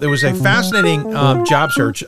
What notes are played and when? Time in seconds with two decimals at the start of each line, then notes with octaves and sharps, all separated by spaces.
0.07 A#6
0.26 F#3
0.40 C3
0.54 F#3
0.72 F6
0.84 G#4
1.05 A3
1.21 C3
1.34 F4
1.48 A5
1.60 F6
1.77 C#4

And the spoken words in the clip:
There was a fascinating um, job search.